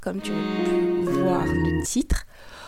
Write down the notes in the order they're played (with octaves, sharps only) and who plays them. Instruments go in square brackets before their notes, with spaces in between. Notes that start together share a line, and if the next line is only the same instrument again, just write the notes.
[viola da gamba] F#3 G#3 D#4
[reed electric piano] F4
[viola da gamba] C#3 [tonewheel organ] C#5
[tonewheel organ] E2 D#3 A#5